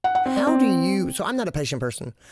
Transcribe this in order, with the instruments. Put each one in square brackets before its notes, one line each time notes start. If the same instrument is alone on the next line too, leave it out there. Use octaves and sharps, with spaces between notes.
[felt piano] F#5
F#5
C4
D5
C4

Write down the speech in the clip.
how do you so i'm not a patient person